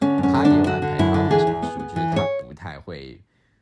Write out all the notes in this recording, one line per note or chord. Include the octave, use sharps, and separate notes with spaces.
D3 C#4
F#2
C#4
D3
D4
F#2
D3 F#4
D3
F#2 E4
D3
E3 G#4
E2
B3
B3
E3
E2 C#5